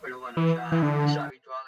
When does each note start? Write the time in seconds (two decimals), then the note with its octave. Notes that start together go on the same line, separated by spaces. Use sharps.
0.37 E3
0.72 E3
0.82 D3